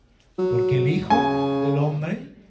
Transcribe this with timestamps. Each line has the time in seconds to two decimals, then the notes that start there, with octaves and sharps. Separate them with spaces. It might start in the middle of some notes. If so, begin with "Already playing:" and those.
0.38 F#3
1.10 C#3 G#5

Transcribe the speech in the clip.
Porque el Hijo del hombre